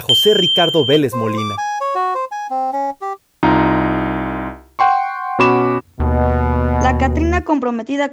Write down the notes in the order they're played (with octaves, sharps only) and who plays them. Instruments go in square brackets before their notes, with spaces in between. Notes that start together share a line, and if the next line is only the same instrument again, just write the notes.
[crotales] G7
[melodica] C5
D6
G#5
C#5
F#4
C5
G#5
C4
C#4
G4
[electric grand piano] C2 D#4 F4 D#5 A#5
F#5 G5 C6 C#6
B2 C#4 F#4 B5 D6 E7
[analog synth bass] D#2 [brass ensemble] B2